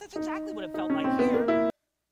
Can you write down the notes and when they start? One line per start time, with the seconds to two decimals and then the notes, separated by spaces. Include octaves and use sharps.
0.16 D#4
0.74 D#4
0.90 C#4
1.04 C4
1.19 B3
1.34 A#3
1.48 E4